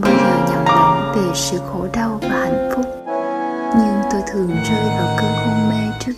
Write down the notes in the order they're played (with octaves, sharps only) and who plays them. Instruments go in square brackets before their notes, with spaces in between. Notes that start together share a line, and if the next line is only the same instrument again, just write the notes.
[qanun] C#3 A#3 G4 [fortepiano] C4
[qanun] F5 [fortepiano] A#5 D6
[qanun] C4 F4
[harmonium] B3 C#4 E4 G#5
[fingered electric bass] A2 E3 A3 [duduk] D#3 [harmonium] D#4 [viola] F#5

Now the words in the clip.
bao giờ nhầm lẫn về sự khổ đau và hạnh phúc, nhưng tôi thường rơi vào cơn hôn mê trước